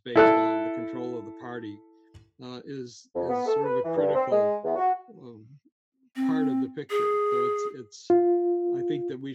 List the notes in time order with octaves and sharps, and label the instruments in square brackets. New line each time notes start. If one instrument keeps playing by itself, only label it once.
[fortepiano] E4 A4 F#6
[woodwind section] F2
B3
A4
B4
E3
G2
C4
G#3
E2
F#4
[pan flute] C4
G#4
[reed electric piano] F4